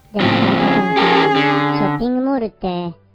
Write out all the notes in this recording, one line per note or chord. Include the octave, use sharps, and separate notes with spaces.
A2 C#3 F3 A#3 C4
C#4 G#4
G4 A4 A#4
D3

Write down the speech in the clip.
でもさ、キャサリンさん、ショッピングモールって、